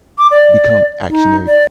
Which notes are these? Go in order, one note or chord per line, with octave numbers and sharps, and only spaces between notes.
D6
D5
D#4
D5